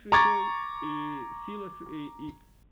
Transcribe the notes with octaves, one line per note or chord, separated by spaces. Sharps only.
A#5 C#6 D6 G#6 A6